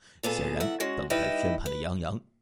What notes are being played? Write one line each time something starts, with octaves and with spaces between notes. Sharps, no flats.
A#2 B3 G#4 A4
E2 E5 F#5
G#3 C#4 F#4
G3 D#4 E4 B4 D#5
B4